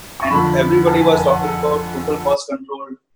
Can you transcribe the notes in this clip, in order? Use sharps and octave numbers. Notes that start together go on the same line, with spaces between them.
C#6
F2 D3 B5
A5
G#5
G#5
F#5
A4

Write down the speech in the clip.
and everybody was talking about total cost control.